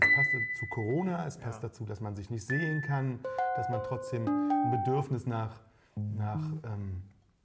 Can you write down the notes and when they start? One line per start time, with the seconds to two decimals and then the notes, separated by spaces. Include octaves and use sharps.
0.02 B6
2.50 A6
3.25 C5
3.39 F#5
3.73 C5
4.27 D4
4.50 G5
5.97 G#2
6.35 D#3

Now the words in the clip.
Es passt zu Corona, es passt Ja. dazu, dass man sich nicht sehen kann, dass man trotzdem ein Bedürfnis nach, nach ähm,